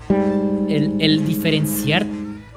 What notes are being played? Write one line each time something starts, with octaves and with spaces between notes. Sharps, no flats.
G#2 G3